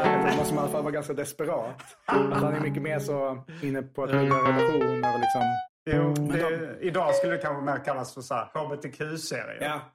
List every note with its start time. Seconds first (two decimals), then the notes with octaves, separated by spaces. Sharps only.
0.04 F#3 A3
2.12 C#3 G3 G#4
4.13 C#3
4.31 C#6
4.45 C3
4.59 A#4
4.81 A4
5.03 G#5
5.23 G5
5.41 F#5
5.93 D3
7.09 C#5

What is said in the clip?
eh, Eller då måste man i alla fall vara ganska desperat. att han är mycket mer så inne på att skildra relationer och liksom. Jo, Men det, idag skulle det kanske mer kallas för så här HBTQ-serier.